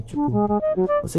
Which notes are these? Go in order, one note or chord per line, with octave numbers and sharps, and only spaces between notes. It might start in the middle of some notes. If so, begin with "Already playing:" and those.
D4
G#3
G#3
D#5
F#3
D5